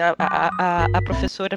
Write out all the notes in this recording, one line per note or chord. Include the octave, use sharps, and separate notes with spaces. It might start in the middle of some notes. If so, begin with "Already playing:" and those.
F#3 C6 D6 F#6 A#6
D#6
G1 G2 A#4 B6
B1 A#2 C4 E5 B5 A6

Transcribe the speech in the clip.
a, a, a, professora